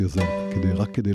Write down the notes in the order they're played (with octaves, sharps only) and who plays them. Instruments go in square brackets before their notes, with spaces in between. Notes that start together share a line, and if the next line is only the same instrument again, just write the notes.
[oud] G3 B4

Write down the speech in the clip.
יזם? כדי, רק כדי